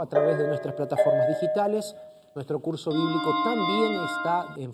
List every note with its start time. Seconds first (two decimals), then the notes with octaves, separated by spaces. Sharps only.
0.15 F#4 A4 D5 E5
0.96 D5 D#5 F#5
2.91 D4 D#4 D#5 F5 C6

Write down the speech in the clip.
a través de nuestras plataformas digitales. Nuestro curso bíblico también está en